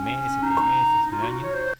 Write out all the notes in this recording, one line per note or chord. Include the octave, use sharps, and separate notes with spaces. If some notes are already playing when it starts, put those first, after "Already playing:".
Already playing: C#4
D#4
D#4
F4
F#4
C#5
C5